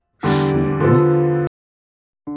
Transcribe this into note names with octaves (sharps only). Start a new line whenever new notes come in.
E2 D3 G3 D4
D3 F3 B3 F4 A4